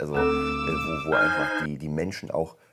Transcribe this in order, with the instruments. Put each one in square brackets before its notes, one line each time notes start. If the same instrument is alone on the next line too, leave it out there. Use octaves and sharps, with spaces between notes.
[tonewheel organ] D2 [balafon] C4 A4 F#5 [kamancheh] D6 E6
[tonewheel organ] D#4 C5 [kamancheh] G#5 [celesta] F6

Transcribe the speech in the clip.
Also äh, wo, wo einfach die, die Menschen auch,